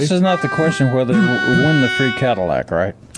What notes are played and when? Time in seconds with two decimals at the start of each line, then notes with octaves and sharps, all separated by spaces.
0.24 G4
1.14 F#4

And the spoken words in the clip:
This is not the question whether win the free Cadillac, right?